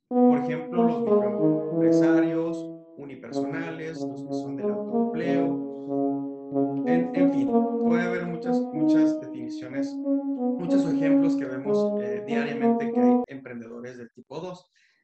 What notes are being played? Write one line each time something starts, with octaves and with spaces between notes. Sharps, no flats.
B3
A#3
G#3
D#3
E3
C#3
C#3
C#3
G#3
A#3
C#3
C#3
C#3
B3
C#4
A#3
A#3
B3
D#4
C#4
C#4
B3
C#4
C#4
G#3
A#3
A#3
B3